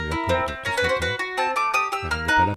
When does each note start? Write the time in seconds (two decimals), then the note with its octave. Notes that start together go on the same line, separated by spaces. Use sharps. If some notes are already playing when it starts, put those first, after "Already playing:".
Already playing: A#4
0.11 E4
0.29 C4
0.48 C4
0.65 C#4 A#4
0.77 B4
0.84 F#4 C5
1.02 F#4 B4
1.19 F#4
1.37 C4 A5
1.56 A3 D6
1.74 G4 D#6
1.92 G4 E6
2.11 A#3 F6
2.28 D#4 F#6